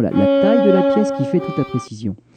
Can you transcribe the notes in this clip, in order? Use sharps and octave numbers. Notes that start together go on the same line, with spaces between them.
C#4
G4